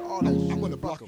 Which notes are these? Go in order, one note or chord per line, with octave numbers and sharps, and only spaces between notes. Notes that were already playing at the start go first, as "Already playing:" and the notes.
Already playing: F4
F2 C#3 G#3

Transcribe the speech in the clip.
All that I'm, shit. I'm gonna Fuck block 'em.